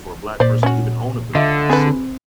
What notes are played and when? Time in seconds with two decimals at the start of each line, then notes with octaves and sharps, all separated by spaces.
0.40 A#2 C5 D5
0.63 C#4 F#4
1.35 D3 F4 D#5 E5
1.70 C4 G#4 B4